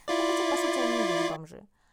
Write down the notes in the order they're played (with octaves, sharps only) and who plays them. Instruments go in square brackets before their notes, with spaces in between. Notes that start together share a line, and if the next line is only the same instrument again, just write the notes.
[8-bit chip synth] E4 F4 D5